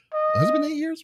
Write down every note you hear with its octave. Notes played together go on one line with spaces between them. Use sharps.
D#5